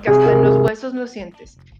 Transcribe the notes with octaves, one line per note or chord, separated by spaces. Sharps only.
C3 G#4
A#4
C3
G#4